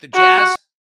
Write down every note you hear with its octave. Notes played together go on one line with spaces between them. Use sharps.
F#4